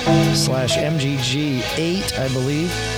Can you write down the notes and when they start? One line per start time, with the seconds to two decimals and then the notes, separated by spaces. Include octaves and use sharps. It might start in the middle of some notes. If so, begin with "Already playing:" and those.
0.06 D3 G#3 E4 E5 G5
0.70 E5